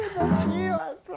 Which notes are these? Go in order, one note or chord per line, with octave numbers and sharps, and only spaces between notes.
E2
F#2
G2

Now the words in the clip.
las chivas.